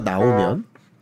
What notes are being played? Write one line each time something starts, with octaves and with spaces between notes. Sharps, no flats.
B2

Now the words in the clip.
나오면